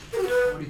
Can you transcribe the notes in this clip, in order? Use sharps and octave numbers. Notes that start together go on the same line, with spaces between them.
A#4
G4
F#4
B4